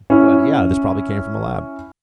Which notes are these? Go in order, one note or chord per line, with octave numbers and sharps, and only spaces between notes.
C#4 E4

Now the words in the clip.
but yeah, this probably came from a lab,